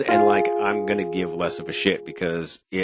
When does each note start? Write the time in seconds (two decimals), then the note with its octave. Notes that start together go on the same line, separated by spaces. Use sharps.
0.09 F4 G#4